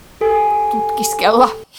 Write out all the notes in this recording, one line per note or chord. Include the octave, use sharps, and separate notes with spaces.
G4 A4 G#5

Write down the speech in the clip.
tutkiskella.